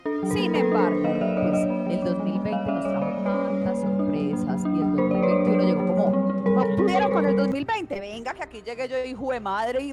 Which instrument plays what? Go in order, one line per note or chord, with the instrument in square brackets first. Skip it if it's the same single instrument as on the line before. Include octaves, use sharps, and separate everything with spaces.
[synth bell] D4 A4
F#3
A#4
A#3
F#3 A4 B4
D4
A#4 C5
F#3
A#3 D#5 F5
D#5
F#3 D5 E5
D4 C#5 D#5
F#3 C#5 D#5
A#3
F#3
C#4
G3
A#3
G3 D#5 F5
C#4 D5 E5
G3 C#5 D#5
A#3 C5 D5
G3
B4 C#5
C#4
G3
A#3
G3
D4
F#3
A#3
F#3
D4
F#3
A#3 A#4 C5
F#3 D5
B4 C#5
D4
F#3 B4 C#5
A#3
F#3
G3
C4
C4
G3 A#4
G3 A4
C4 A#4
C4 B4 C#5
G3 A#4 C5
G3 A#4